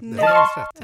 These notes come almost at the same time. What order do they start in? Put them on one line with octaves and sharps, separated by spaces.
D#5 A5 F6 C#6 C6